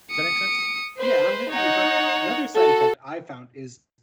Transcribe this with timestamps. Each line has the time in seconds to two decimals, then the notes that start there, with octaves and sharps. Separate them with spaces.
0.11 D#6 C#7
1.00 B4 C5
1.51 D#4 C#5 F#5
2.56 F#4 A4